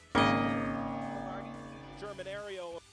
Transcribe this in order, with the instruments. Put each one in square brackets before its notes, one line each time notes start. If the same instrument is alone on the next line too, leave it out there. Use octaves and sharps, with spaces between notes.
[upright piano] G#1 [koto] C#3 D#5 [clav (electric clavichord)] A#3